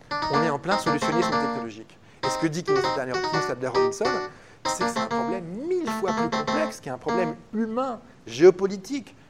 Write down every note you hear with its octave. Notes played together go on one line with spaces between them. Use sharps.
D4
D#4
A#3 D4
C4 D#4
A#3 D4
A3 C4
A#3
A3 C4
A#3 D4
C4 D#4
G4
F#4
C4 D#4
F#4
D#4
D4 F#4
D#4 G4
D4 F#4
C4 D#4
A#3 D4
A3 C4
A#3
A3
A3
A#3
A3 C4
A3 C4
A#3